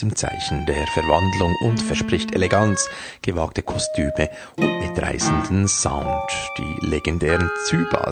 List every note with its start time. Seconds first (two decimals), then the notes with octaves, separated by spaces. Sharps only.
0.24 G5
0.69 A#5
1.65 A3
2.45 C#5
3.67 D#5
4.58 F3 D#5
5.21 A2 D#3
5.64 D6
6.02 C#5 G5 A5
7.29 G#4 D#6 F6 G6